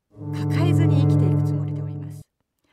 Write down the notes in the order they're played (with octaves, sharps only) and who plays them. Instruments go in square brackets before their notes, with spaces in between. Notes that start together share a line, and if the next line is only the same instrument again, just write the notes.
[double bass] G#2 D3